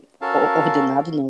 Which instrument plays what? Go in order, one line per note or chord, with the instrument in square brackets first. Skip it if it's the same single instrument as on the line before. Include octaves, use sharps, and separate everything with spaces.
[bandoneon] C#4 F#4 A4 A#4 F5 A5